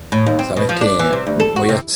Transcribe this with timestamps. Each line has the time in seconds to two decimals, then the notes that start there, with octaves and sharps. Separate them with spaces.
0.12 A2
0.26 D#2
0.39 C4
0.57 B2
0.69 F3
0.81 D4
0.99 E3
1.13 C3
1.27 D2
1.40 A4
1.56 F#4
1.69 C3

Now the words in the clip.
Sabes que voy a